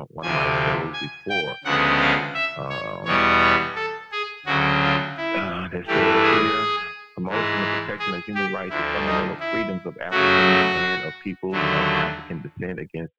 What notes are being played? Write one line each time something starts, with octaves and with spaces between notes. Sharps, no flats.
D2 C3 F3 G#5
G#5
G5
D2 C#3 F3 G#3 B3 F#5
F5
E5
C#5
E2 B2 G3 B3 C#5
C#5
A4
G#4
D2 C#3 F#3 F#4
F4
E4
G2 E3 A3 G4
G#4
G#2 E3 G#3
G#4
G4
D2 D3 F3 E4
D#4
E4
F#2 C#3 F#3 A3 F#4
D#2 D3 F#3 A3